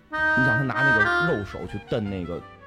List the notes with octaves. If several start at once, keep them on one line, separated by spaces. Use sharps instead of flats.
D#4
D#4
G4
F4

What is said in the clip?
你想他拿那个肉手去蹬那个